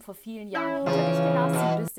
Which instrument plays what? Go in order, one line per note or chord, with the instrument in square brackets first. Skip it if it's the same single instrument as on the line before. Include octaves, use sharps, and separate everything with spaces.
[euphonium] C#4 [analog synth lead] E4
[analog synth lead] C#3 [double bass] E3 [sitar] F3
[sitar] B2